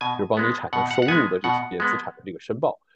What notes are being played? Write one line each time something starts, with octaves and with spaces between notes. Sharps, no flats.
B2 G#5
G#3 B3
B2 F#5
F#5
F#5
G#3 B3 G#5
B2 F#5
G#3 B3